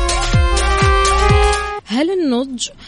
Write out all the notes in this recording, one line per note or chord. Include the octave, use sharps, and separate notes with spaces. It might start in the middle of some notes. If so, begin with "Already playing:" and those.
Already playing: F4
G4
G#4